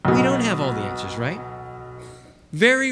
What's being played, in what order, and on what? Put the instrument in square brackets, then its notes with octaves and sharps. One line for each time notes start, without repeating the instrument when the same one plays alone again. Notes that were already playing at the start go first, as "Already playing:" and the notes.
[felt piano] B1 B2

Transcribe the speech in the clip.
we don't have all the answers, right? Very